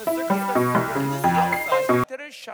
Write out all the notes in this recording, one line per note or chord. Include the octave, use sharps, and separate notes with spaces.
E4
G3
B2
C2
C#3
F2
C7
C5
B2